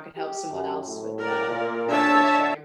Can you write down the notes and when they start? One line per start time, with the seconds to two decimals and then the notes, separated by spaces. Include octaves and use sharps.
0.17 G4
0.50 F#2
0.86 A2
1.18 A#4 D5
1.49 A#2
1.88 D4 C#5 E5 A5